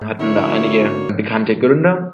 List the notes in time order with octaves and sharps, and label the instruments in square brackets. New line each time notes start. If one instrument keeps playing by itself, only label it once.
[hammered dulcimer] B2 [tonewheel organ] D3 C#4 [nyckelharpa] A#3 C#5 [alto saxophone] E4